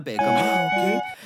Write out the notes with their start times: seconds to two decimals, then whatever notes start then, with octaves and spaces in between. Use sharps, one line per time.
0.19 G#3 E4 C#5 F#5 G#5
0.72 G3 F4 D5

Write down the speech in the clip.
Puis elle est comme Ah, OK. Puis